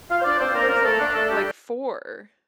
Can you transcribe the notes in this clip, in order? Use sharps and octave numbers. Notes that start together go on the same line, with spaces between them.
F4 F5
C5
D4 D5
C4 C5
A#3 A#4
A#3 A#4
A3 A4
D4
A3 A4
G3 G4